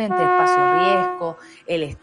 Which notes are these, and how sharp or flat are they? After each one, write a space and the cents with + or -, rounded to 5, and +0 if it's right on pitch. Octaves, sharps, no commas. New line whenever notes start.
F#4 -35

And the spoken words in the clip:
entre Espacio Riesgo, el,